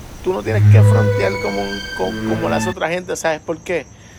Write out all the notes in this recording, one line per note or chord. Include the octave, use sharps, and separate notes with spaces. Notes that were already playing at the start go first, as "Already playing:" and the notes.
G#2
B4
C#7
G6
A2
A5